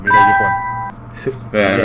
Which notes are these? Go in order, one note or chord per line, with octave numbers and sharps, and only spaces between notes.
G5 B5 G6 B6